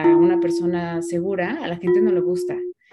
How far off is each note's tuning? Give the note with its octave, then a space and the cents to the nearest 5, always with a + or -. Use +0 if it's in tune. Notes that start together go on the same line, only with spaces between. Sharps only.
F4 -40
F4 +45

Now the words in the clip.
una persona segura, a la gente no le gusta.